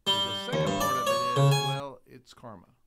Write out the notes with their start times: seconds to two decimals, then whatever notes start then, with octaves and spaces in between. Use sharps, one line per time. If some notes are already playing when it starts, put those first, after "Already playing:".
0.07 G3
0.53 D#2
0.67 G2
0.81 D5
1.07 C#5
1.36 C#3
1.51 G#5